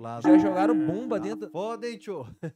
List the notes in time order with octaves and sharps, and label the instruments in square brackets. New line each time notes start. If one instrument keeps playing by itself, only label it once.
[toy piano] D#4 F5 G5